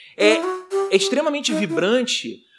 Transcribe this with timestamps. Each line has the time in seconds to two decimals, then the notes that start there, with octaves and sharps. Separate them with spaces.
0.21 D#4
0.32 E4
0.43 F#4
0.72 G4
0.99 G4
1.49 D#4
1.69 E4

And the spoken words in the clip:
é, é extremamente vibrante,